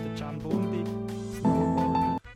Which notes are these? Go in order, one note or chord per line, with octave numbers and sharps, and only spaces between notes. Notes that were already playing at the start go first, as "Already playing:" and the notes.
Already playing: A2 E3 A3
A2 G3
F2 E3 A3 A5
A5
A5
A5